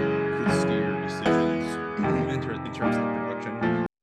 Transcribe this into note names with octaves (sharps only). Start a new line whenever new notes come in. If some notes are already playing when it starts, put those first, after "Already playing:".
Already playing: F#2 C#3 E3 G#3
F#2 C#3 E3
E3 G#3 B3 E4
F2 C3 D#3
A#2 G3 A#3 D#4
A#2 F3 A3